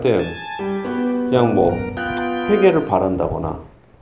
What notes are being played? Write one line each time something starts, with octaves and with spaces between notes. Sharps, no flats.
G#5 A5
G3 G4
B3 F#4
A2 D4
F#2 A#4
B3 F4 G5 F#6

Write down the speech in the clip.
때 그냥 뭐 회개를 바란다거나